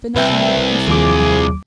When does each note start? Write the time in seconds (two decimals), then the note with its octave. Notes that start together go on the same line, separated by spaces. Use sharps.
0.16 C2 B4 E5 G5
0.87 D#2 F3 G#4 D6